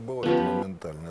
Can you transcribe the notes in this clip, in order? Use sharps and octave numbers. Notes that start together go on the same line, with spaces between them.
F3 B3 C#4 G4